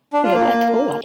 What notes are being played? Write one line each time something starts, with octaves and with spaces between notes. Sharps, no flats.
D4
F4
A#3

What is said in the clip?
Det var bara ett hål.